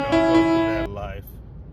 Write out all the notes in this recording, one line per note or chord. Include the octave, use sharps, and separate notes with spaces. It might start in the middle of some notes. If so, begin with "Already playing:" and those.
Already playing: C#4
E4
E4